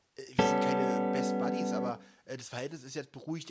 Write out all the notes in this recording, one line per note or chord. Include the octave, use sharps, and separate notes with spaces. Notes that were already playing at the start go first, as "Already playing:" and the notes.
G3 B3 C#4 A4